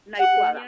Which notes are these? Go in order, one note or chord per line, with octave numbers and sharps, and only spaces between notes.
F#5